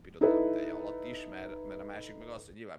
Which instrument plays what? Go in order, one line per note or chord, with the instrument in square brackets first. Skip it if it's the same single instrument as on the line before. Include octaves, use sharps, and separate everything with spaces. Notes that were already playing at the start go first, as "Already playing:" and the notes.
[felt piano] D#4 E4 A4 B4